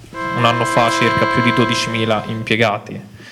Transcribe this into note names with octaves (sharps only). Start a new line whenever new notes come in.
E4 C5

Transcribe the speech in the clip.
un anno fa circa più di 12.000 impiegati